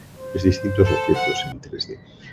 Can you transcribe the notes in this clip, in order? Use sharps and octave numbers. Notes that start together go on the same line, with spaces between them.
C5
A4
F#5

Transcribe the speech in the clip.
pues, distintos objetos en 3D.